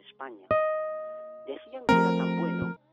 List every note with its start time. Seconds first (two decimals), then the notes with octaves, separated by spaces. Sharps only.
0.51 D#5
1.89 F3 A3 C4 A#4